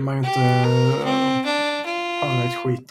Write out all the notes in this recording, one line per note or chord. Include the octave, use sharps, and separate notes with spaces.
G4
A#4
C4
D4
F4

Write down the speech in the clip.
man ju inte uh, höra ett skit